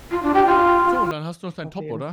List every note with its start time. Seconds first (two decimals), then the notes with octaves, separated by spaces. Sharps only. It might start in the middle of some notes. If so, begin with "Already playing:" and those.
0.11 F4
0.23 D4
0.34 G4
0.46 F4